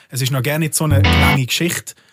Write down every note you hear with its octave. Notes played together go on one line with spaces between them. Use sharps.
G2
E2 G2 B3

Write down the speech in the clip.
Es ist noch gar nicht so eine lange Geschichte,